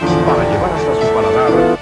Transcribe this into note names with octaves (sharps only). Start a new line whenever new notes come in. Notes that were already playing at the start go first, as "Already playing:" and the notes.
Already playing: E2 D3 F3
A3
G3
A3
E3 B3 F4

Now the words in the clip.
para llevar hasta su paladar